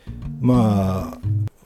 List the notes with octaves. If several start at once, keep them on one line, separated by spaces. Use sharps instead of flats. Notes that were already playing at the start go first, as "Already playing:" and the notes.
A#1
D3 A#3
F#3 F4
C3
B3
G#2 B2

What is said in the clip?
まあ